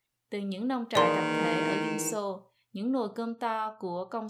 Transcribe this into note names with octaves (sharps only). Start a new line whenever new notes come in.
D#3 E3 G#3 A#3 D5 C6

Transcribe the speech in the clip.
Từ những nông trại tập thể ở Liên Xô, những nồi cơm to của công